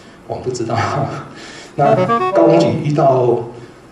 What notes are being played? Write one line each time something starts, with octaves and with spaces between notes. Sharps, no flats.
A3
F#3
A#3
F#4
G3